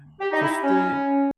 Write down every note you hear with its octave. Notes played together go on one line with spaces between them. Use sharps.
G4
D#4
E4
C#4